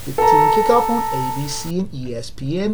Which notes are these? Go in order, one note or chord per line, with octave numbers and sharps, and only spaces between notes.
A4 A#5